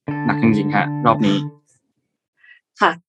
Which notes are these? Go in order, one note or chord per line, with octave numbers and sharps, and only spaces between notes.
D3 A4